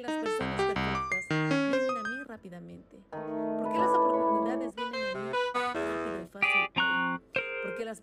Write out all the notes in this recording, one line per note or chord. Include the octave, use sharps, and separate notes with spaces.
D#4
A4
C2
G4
C2
D6
C7
D#3
C#4
C5
D#6
G6
D#3 A3
B4 A5
A2 C#4 D4 E4
C#5 B5
A#3
B4
C5
C3
B4
B3
E2
G4 G#4 D5
F3 C4 A#5 C#6 F#6
G#4 A#4 C5